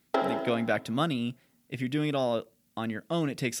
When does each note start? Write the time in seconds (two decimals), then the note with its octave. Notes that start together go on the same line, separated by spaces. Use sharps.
0.14 C4 C#4 E4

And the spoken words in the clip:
that going back to money, if you're doing it all on your own, it takes